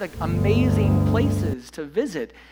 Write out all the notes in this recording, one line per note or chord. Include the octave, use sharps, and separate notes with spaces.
G1 D2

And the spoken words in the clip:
Like amazing places to visit,